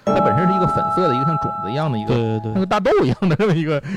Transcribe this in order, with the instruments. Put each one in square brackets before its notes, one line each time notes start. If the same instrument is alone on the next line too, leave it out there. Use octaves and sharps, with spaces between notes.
[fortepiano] G3 A3 D4 [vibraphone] E5 G#5 [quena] E6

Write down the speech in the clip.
它本身是一个粉色的一个像种子一样的一个，对对对，像个大豆一样的这么一个